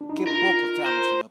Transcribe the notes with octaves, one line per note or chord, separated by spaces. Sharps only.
D4
D#4
E4
F4 A#4
C5